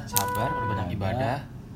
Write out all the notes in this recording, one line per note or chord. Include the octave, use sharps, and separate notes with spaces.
B4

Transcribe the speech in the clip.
Sabar perbanyak ibadah.